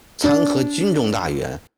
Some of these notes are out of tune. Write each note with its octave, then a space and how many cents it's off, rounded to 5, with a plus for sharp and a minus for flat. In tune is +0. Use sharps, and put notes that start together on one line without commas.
D4 -25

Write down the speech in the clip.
参合军中大员。